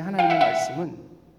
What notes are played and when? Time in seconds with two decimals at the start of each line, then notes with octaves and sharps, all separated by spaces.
0.19 F5 G5
0.30 E5 F#5
0.41 E5 F#5